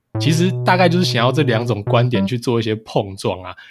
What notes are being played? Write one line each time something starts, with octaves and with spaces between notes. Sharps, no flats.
A2
B2
B2
G3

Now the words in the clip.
其实大概就是想要这两种观点去做一些碰撞啊，